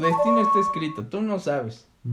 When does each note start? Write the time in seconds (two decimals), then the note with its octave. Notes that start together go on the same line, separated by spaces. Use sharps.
0.03 C#6
0.11 A5
0.18 D5
0.26 C#6